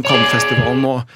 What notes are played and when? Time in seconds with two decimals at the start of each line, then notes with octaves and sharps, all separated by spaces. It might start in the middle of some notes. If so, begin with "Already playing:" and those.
0.05 C#5
0.09 D5
0.14 G#4